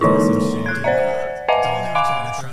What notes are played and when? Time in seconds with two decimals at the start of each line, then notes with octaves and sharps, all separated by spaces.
0.01 D3 E3 D#4 E4
0.66 F#6 G#6
0.84 C5 D5 E5
1.48 B4 D#5 E5 F#5 G#5
1.95 F5 G#5 C6 D6 D7